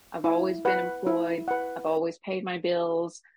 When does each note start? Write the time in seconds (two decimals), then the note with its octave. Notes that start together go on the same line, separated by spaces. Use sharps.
0.24 E4
0.65 B4 F#5
1.07 E4
1.48 B4 F#5